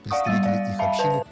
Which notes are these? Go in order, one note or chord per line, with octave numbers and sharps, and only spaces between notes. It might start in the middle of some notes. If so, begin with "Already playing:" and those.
D5 F5 F#5 C#6 D#6
G3 E6 A6 D#7
D5 F5
E5 F5 A5 B5
B4 C5 A5